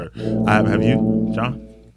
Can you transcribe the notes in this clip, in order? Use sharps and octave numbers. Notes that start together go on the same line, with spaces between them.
A#1 A2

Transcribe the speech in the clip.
heard. I have. Have you, John?